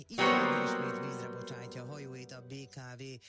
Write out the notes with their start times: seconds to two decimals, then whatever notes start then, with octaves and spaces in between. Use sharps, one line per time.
0.18 F#3 G3 A#3 B3 C5 C#5